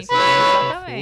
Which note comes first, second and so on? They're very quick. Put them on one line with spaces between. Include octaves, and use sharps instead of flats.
B4 E6 C#5